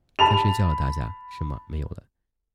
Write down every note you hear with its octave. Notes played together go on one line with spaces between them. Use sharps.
A5 B5 F7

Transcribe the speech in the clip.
该睡觉了，大家是吗？没有了。